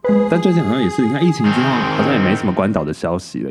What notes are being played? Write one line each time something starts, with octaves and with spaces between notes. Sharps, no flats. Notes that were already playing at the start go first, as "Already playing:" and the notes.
G#3 G#4 B4
D#3 C4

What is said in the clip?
但最近好像也是，你看疫情之后，好像也没什么关岛的消息了。